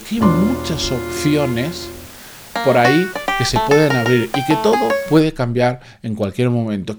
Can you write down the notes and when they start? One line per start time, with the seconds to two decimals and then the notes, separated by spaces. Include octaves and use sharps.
0.21 E1 D4 F4 C6
0.81 F4
2.56 A#3
2.85 F#4
3.15 D5
3.28 G4
3.56 A3
3.71 A4
3.90 A#4
4.06 A#4
4.34 G5
4.50 A3
4.73 G#4
4.90 C#5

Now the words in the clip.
que hay muchas opciones por ahí que se pueden abrir y que todo puede cambiar en cualquier momento.